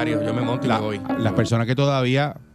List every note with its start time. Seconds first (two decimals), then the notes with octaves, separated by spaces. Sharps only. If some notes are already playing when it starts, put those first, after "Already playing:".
Already playing: D#3 D#4
0.10 D3 D4
0.26 C4
0.43 C#4
0.93 C4
1.09 C#4
1.32 E4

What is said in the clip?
Yo me monto y la- me voy. las personas que todavía